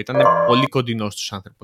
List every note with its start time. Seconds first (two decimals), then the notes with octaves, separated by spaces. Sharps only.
0.15 D5
0.20 D#5
0.25 C6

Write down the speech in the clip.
Ήταν πολύ κοντινός στους άνθρωπου.